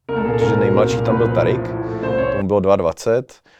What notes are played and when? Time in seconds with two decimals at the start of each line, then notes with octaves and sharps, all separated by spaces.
0.09 C2 A#4
0.17 A4
0.24 A#2 G#4
0.33 A4
0.41 C2 A#4
0.57 F#3
0.73 C2
0.89 A#2
1.05 C2 B4
1.17 F3 B4
1.38 A2
1.55 F3
1.70 A2
1.86 A3
2.02 C2 C5
2.18 C3 C#5